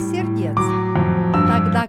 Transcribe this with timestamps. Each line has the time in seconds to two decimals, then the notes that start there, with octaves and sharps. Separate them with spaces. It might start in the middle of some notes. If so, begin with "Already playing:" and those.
Already playing: A2 G3
0.20 A2
0.57 F#3 D6
0.96 F2
1.34 G2 E6